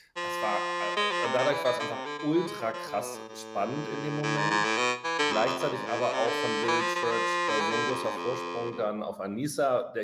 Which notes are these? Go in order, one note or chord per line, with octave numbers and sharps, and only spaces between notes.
F3
G#3
F3
C3
C3
E3
E3
D3
C3
D3
D3
E3
G#3
F3
F3
D3
B2
A2
A2
A2
G#2
G#2
A2
B2
E3
D3
F2
F2
F2
G#2
A2
B2
C3
D3
F3
E3
F3
F3
E3
F3
D3
E3
D3
F2
G#2
F2
F2